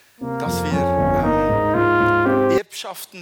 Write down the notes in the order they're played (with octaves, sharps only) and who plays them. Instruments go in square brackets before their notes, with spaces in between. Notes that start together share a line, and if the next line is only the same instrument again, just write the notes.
[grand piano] C3 [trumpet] A#3
[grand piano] F2
[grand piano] F2 [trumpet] C#4
[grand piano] G1
[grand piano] A#3 [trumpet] D#4
[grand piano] G#2
[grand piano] G#2 [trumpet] F4
[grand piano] G#2
[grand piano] C4 [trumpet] G4